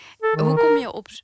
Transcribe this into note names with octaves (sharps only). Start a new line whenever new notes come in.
A4
D#3
A#4